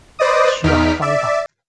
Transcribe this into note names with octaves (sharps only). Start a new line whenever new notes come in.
B4 C5 D5 D#5 D#6
E2 D#4 F6 B6 D7
D5 E5